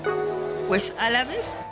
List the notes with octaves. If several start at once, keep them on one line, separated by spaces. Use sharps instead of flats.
F#4 G#4 F#5